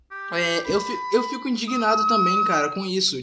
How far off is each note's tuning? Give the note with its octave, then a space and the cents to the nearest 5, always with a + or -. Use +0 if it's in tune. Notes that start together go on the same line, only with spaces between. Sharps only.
G4 +5
B5 +15
D#6 +45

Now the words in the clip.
É, eu, eu fico indignado também, cara, com isso.